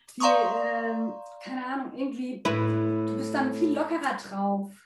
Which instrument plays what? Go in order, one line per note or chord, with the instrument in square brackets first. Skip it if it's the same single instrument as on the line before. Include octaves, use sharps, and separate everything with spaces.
[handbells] D5 F5 A#5 C6 C#6 D#6
[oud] A2 E4 B4